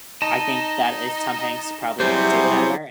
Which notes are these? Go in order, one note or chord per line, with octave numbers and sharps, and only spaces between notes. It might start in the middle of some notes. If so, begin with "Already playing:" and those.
D#4 D#5 A5
C3 F#3 G3 E4 G#4 C5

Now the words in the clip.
i think that is tom hanks probably did matter.